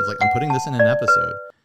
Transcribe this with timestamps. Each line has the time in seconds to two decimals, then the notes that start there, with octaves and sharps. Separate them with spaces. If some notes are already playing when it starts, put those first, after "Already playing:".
Already playing: B4
0.21 F#5
0.50 A5
0.79 D5
1.08 B4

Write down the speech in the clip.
It's like I'm putting this in an episode